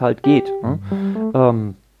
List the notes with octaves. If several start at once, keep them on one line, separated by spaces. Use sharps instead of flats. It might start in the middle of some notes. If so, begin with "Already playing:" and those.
G4
G2
G3
A3